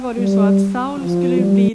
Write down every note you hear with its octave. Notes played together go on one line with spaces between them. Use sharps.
G3
F3
G3